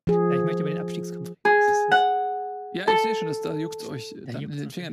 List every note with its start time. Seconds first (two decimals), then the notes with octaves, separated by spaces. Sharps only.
0.07 F3 G#4
1.45 G#4
1.91 F#5
2.88 A4